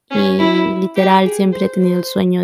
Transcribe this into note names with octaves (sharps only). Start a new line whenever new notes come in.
C#4
E4
G4
G#4
C5
C5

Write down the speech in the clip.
y literal siempre he tenido el sueño